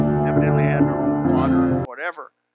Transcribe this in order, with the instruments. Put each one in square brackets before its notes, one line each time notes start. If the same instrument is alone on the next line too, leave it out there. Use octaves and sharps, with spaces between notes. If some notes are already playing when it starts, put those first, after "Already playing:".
Already playing: [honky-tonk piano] D2 D4
D3
D4
F2
C3